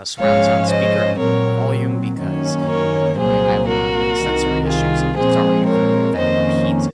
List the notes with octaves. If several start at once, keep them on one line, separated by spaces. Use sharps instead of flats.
G#2 F3 G#3 C#4 C#5 F5
C5 D#5
A#2 F#3 C4 A#4 C#5
F#2 D#3 A#3 C#4
A#4 C#5
C2 A#2 F#3 A#3 G#4 C5
F#4 A#4
C2 C3 D#3
F4 G#4
A#2 F3 G#3 C4 G#4 C5
A#4 C#5
F2 D#3 A#3 C#4 C5 D#5